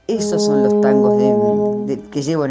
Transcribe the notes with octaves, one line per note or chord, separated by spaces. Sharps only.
G#3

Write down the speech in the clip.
Esos son los tangos que llevo en